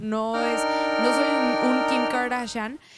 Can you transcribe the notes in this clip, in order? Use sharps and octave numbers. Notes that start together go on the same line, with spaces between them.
D4 D#4 A#4 G5 F6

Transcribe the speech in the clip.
no es, no soy un, un Kim Kardashian